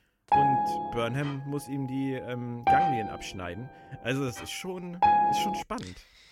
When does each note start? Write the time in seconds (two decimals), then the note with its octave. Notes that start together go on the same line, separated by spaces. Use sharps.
0.32 G#5
2.67 G5
5.02 G#5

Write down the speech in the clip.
und Burnham muss ihm die ähm, Ganglien abschneiden. Also es ist schon, ist schon spannend.